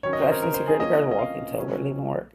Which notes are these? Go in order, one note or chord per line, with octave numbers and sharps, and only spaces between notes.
D#3 F#3 C#4 C#5
D#5
C5
A#4
A#4
C5
G#4
F3 A#3 C#4 D#5
D#5
F5
C3 F#3 C#4